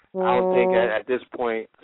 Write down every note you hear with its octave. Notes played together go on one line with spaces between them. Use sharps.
F#3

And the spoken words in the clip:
I don't think at, at this point,